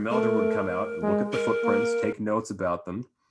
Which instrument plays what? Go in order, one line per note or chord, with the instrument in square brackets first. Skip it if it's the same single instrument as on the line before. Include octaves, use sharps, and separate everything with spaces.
[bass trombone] A3 [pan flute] A#4
[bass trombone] G#3
[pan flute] A#4
[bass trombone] A#3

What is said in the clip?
Meldrum would come out and look at the footprints, take notes about them,